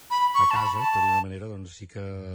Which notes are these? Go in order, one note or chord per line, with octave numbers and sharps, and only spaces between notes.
B5
C#6
A5
B5
A5